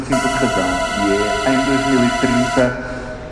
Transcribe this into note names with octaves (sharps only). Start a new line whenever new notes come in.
E5 F5 B5 F#6